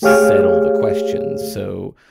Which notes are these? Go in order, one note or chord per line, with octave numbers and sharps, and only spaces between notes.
A3 G4 G#4 C#5 F5 F6